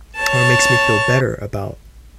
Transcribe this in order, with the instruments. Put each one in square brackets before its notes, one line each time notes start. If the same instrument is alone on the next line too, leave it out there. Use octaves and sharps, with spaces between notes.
[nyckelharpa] C#5 A5